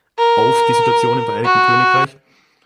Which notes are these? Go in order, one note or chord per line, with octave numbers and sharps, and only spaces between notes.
A#4
F#4